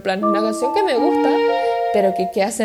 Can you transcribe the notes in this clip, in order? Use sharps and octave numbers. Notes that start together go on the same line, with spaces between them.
E4 D#5 D6
A5
D4 A#4 G#5
C5 F5